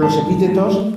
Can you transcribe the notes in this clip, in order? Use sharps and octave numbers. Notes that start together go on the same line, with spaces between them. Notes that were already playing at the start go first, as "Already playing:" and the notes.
G#2 A5
E3
G#2